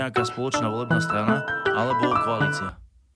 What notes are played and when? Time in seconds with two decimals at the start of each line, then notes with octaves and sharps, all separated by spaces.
0.16 F#4 E6
0.54 D4 E6
0.90 E3 F#6
1.10 E6
1.28 A3 F#6
1.48 G6
1.65 G4 F#6
1.90 B5
2.03 D4
2.11 D6
2.15 E6
2.40 D3 F#6